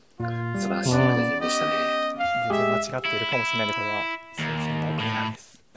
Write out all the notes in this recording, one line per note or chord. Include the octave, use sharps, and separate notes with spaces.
A#2 F4
G3
B3 C#4 B4 D5
G4 D#5
F5
G#3 G4 G#4 E5
E4
E4
D#2
A2